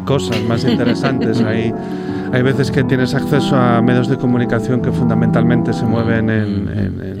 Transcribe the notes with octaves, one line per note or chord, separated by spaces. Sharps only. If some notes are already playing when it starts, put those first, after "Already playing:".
Already playing: F#2
F#4
B3
E3
C#4
F#3
C#3
A3
F#3
C#3
F#3
D3
G2
A3
B2
E2
B3
G3
E3
G3
E3
C#3
B3
G3
A2
A3
D3
E2
G3
E3
C#3
B3
G3
D3
D4